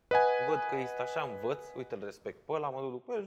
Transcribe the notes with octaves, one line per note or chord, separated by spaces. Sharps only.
B4 D#5 F#5 G#5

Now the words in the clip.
văd că este așa, învăț, uite, îl respect pe ăla, mă duc pe el și